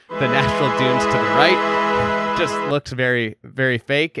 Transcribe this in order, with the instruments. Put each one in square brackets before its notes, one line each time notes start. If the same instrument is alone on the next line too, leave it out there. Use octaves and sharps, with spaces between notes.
[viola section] E3 G#3 G#4 B4 E5 C6